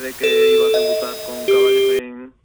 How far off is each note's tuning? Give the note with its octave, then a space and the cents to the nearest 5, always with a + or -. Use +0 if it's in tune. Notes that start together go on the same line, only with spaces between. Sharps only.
A4 +5
D#5 +15
G4 +15